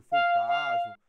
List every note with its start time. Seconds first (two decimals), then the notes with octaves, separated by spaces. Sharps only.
0.12 F5
0.48 F5